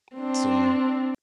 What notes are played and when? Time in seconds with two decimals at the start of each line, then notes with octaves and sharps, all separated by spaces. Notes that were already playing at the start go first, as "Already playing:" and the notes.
0.16 C4 D4